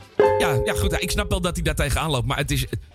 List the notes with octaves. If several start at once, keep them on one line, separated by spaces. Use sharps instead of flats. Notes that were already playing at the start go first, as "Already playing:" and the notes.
G#4 C5 A5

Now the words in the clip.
ja, ja, goed. Ik snap wel dat hij daar tegenaan loopt. Maar het is...